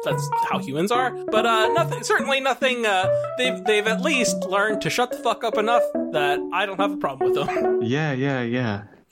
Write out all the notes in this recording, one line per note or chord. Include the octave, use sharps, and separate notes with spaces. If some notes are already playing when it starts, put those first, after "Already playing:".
Already playing: A#4
D3 B4
A#4
G3
D3 F#4
E4
A#3 F#4
A#4
D3
B4
A#3 C#5
A#3
B2 D5
E5
F#3 E5
F#5
F#3 E5
D5
F#3
C#5
D4 E5
D4 C#5
D4 C#5
D5
B3 E4
F#4
D4
D4
A#3 F#4
F#4
E4
A#3 F#4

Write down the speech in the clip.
That's how humans are. But uh, nothing, certainly nothing. Uh, they've they've at least learned to shut the fuck up enough that I don't have a problem with them. Yeah, yeah, yeah.